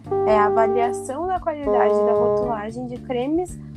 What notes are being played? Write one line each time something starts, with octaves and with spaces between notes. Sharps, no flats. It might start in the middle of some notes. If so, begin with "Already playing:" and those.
G4
G#3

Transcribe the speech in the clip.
é Avaliação da qualidade da rotulagem de cremes